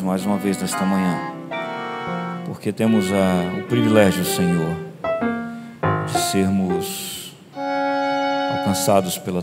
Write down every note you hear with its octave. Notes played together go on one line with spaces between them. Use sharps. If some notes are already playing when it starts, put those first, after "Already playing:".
B3
F5 G#5 A#5 C6 D#6 F#6
C3 E3
A#3 F#4 A4 A#4 E5 G5 A#5 D6
F3
F#4
D4
G4
E5
A#3
G#1
F4
G4
C#4 F#5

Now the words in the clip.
mais uma vez nesta manhã, porque temos a, o privilégio, Senhor, de sermos alcançados pela